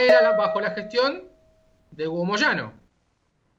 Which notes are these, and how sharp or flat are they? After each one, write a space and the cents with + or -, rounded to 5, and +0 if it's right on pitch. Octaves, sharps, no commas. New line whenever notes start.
D#5 +45